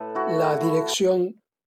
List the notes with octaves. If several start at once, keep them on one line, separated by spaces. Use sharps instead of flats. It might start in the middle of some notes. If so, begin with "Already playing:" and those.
Already playing: A2 A4 B4
E4 F#4
E4
E4